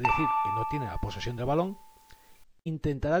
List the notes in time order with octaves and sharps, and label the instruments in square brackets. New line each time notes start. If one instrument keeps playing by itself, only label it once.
[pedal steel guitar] A5 D6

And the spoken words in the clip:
decir, que no tiene la posesión del balón, intentará